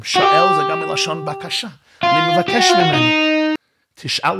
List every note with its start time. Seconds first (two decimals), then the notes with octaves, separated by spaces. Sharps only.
0.16 F#4
0.22 G4
2.03 F4
2.48 G4
2.58 F#4
2.69 F4
2.80 F#4
2.93 D#4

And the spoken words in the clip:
שואל זה גם מלשון בקשה, אני מבקש ממנו, תשאל